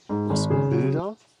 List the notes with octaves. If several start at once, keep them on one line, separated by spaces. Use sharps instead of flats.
G#2
G#1
C#3 G#4
F#3